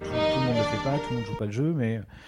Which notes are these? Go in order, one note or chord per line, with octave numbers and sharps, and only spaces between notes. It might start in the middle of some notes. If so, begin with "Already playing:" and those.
Already playing: F2 D#3 G3 A#3
D#4 D#5
D4 D5
A#4